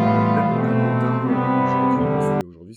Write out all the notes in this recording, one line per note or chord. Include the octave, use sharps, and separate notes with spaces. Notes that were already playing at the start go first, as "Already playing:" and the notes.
Already playing: A2 E3 G3 B3 F4
B2 A3 C4
C3 G3 B3
E2 D3 G3